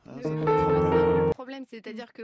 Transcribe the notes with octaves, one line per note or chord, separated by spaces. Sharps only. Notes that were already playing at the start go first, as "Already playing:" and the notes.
D#3
D#3
A4
F2
A4
F2
D#3 A#4
D#3